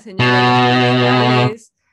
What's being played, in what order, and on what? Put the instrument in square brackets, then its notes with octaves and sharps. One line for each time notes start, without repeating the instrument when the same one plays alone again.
[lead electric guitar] B2